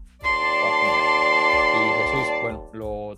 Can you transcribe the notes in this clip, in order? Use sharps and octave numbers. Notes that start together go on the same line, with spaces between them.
D#2 D5 A5 C6 C7